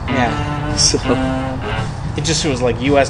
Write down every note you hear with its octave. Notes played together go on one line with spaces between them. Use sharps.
B2
D3
C3
G#2
A2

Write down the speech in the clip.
Yeah, So, it just was like U.S.